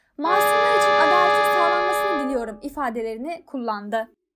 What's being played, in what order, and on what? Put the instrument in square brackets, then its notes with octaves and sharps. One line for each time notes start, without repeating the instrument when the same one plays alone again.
[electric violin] G#4 D5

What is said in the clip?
Masumlar için adaletin sağlanmasını diliyorum ifadelerini kullandı.